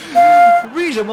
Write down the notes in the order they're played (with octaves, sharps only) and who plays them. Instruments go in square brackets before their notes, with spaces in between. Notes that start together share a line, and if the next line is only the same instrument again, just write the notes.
[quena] F5